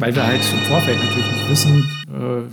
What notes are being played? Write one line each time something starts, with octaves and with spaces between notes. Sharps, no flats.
G#2 D3 D#6 F#6 A#6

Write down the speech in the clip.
weil wir halt im Vorfeld natürlich nicht wissen, äh,